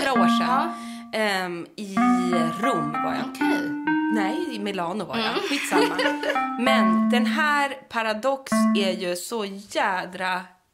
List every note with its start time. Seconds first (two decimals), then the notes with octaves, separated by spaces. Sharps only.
0.16 A#3
1.97 A#3
2.01 B3
2.33 A#3
2.63 A#3
2.94 C4
3.41 D4
3.87 D#4
5.73 D4
6.04 D4
6.35 C4
6.66 A3
8.52 A3